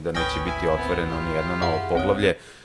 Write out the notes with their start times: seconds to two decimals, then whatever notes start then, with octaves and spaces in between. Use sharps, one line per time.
0.15 G#1 D2 C#4 B4 G5 D#6 F6 A#6
0.47 E4 G#5
0.77 B3 C4
1.08 E4 F4 G4
1.62 F#2 G#4 E5 F#5
1.95 B1 F#2 B3 C4 C#5 D#6